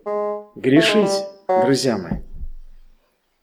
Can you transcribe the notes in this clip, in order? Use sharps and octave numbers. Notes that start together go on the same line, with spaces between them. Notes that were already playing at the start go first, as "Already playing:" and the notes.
G#3
A3
G#3
G3
F#3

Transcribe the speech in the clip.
Грешить, друзья мои.